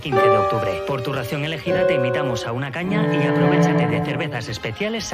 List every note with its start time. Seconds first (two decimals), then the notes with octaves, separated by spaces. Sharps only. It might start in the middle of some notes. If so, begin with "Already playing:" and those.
0.12 G4 D5
1.66 F#4 C5 C#5
2.86 D3 E3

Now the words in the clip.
15 de octubre. Por tu ración elegida te invitamos a una caña y aprovechate de cervezas especiales